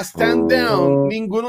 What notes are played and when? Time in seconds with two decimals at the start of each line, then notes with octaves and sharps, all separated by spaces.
0.17 E2
0.69 C#3